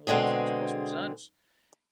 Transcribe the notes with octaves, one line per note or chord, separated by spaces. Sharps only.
B2 D3 G#3 C4 G#4